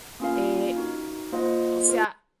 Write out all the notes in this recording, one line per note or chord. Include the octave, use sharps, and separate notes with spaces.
A#3 C#4 F4 A#4 F5
D#4 F#4 A#4
A#3 F4 C5 D#5 F#5
F4 A#4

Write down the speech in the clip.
Eh, o sea,